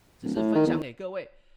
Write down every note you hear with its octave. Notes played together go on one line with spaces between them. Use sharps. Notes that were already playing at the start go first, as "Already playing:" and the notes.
D1
A2
D#3
E2